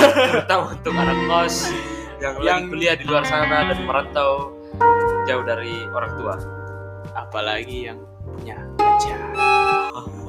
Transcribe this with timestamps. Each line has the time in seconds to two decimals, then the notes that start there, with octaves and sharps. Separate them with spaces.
0.86 F3 C4 E4 A#4 A#5
1.53 D3 E4 C#5
3.08 D3
3.24 C4
3.43 C#4
3.62 F#3
4.80 A#4 B4
8.79 G#4
9.35 G4 G#5 E6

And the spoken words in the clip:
terutama untuk anak kos yang, lagi Yang- kuliah di luar sana dan merantau jauh dari orang tua. apalagi yang punya pacar